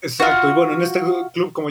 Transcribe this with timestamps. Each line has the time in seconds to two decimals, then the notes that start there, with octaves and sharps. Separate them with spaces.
0.20 F4 F#4